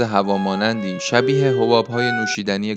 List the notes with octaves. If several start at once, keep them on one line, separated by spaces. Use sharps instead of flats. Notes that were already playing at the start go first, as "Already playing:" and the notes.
G#5
C#5
G4
F#5